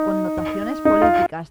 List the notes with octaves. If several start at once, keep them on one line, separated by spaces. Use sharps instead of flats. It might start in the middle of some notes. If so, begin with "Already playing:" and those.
Already playing: D#4
D#4
F4